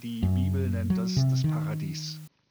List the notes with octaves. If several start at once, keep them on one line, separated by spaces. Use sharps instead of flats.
F#2
F#3
C3
D#3